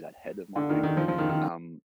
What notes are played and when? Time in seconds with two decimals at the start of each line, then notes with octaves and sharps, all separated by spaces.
0.56 D3
0.69 D#3
0.83 D#3
0.97 F3
1.08 F3
1.18 D#3
1.29 D#3